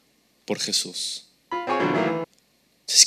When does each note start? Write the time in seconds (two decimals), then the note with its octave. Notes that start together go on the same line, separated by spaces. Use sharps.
1.51 F4 B5
1.67 C4 F4 G#4 C#5 G#5
1.79 B2 D3 E3 F#3 C4 F4
1.93 D#3 E3 F#3 A3 A#3 E4
2.07 E3